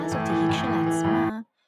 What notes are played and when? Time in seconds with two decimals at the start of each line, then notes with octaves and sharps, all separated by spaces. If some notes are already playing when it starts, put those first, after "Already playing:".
Already playing: E3 A4
0.11 A2
0.30 E3
0.49 A2
0.67 E3
0.86 E3
1.04 A2